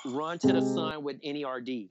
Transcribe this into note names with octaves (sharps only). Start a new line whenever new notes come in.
C3 G#3 C4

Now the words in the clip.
Run to the Sun with NERD.